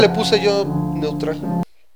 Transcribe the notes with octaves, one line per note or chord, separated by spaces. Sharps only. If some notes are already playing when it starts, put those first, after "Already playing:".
Already playing: F#2 C#3 F3
F#5
G#5
D2 D3 F3
C#3 F3 G#3 C#4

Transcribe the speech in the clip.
le puse yo neutral.